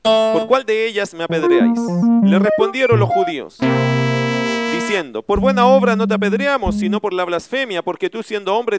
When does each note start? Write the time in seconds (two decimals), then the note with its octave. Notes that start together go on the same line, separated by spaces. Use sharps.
0.05 A3
1.29 E3
1.43 F4
1.60 A#3
1.76 A#3
1.88 F3
2.02 A#3
2.22 G3
2.45 D#5
2.60 G4
2.76 D7
2.92 A#2
3.10 F5
3.62 C3 A#3 E4
5.36 G3
6.66 G#3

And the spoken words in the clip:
¿por cuál de ellas me apedreáis? Le respondieron los judíos, diciendo, por buena obra no te apedreamos, sino por la blasfemia, porque tú siendo hombre